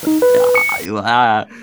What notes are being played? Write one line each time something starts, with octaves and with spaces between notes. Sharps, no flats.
D#4
B4
C#7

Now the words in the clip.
Ja, jo, ja, ja.